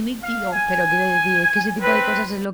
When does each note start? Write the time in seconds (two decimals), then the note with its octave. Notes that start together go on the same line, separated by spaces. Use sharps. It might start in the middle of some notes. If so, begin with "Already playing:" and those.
0.22 F5
0.52 G#5
1.81 C4 B4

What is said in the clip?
nítido. Pero quiero decir, es que ese tipo de cosas es lo